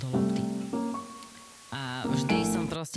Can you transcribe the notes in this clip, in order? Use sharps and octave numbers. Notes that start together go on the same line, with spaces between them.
C3 G3 A3
A#3 C#4
C#6
C3 A#3
A#1 A2 A3 A#4 G#5 D7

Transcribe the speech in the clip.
do lopty. A vždy som proste